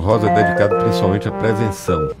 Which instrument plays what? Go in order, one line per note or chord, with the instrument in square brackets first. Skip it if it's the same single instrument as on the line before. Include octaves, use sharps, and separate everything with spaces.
[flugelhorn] F3
[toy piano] F5
D#5
C5
[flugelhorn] F3 [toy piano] A#4
[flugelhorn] G3
[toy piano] A#4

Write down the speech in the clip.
Rosa é dedicado principalmente à prevenção